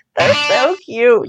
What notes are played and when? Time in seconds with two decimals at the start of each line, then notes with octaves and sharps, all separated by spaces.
0.20 C3
0.27 G#2
0.33 D4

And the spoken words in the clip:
They're so cute.